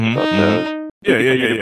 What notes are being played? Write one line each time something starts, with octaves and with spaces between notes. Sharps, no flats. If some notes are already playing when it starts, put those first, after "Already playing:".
D#4